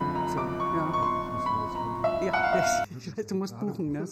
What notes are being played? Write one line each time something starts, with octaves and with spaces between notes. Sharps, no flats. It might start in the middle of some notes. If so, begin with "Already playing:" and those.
Already playing: F#1 F2 D3 F3 B5
A#5
D6
C#6
C#6
C6
B5
A#5
E5
F#5
F5
E5
F5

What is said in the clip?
So, ja. Elke, ich muss los. Können wir hier bitte Ja, ich weiß, du musst gerade buchen, ne?